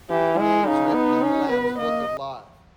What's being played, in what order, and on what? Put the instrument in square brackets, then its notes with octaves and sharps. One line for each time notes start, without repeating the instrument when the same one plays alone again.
[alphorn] E3 [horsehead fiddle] G4
[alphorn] G#3 [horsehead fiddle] E4
[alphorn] C#3 [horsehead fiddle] D#4
[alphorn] B3
C#4
[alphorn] B3 [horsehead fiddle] B4
[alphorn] A#3 [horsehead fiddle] D#5